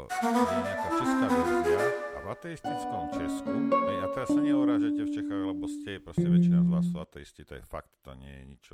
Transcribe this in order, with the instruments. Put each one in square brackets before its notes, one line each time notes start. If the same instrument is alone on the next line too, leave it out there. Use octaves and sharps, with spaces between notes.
[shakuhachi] F#5
A#3
B3
E5
D5
A5
E4
C4
B3
F4
G#4
D5
[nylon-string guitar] B3 D4 F#5
C#4 D#5
A#3 C#4 G#4
[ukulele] C#5
[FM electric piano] D4
F3